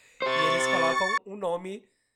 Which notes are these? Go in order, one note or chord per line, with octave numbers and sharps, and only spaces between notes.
G4 C5 C#6 A6